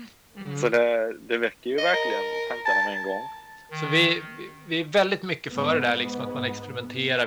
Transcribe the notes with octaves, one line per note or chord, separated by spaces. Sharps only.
D#5
A#4
A5
D#3
G#2 B3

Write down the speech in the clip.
Mm. Så det, det väcker ju verkligen tankarna med en gång. Så vi, vi- är väldigt mycket för det där, liksom att man experimenterar.